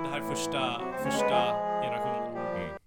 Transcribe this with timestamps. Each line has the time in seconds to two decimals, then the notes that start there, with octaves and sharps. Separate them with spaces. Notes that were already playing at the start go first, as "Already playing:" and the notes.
Already playing: E3 E4
0.09 A2
0.27 B3
0.44 A2
0.61 F#3
0.78 C3 F#3 F#4
0.91 D2 C4 C5
1.04 C#4 C#5
1.14 G#3 B3 B4
1.30 F3 G#3 G#4
1.48 F3
1.65 F3
1.83 A#3
2.00 A#3
2.17 A#2
2.35 F3 G3 G4
2.52 A#3